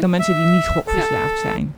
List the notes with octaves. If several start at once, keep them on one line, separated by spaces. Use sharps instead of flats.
E5
A4